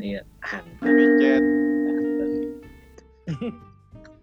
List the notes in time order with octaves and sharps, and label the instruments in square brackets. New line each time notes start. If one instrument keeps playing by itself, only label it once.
[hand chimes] B3 C4 D4 A#4 A#6